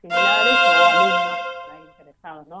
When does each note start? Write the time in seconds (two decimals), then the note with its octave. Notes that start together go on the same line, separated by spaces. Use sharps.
0.11 C5 F5